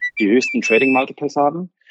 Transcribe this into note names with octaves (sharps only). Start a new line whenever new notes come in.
B6
D7
E7
D7
E7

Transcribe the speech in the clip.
die höchsten Trading Multiples haben.